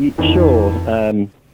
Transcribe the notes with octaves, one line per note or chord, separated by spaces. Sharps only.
F2 D#3 E3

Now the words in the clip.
sure, um,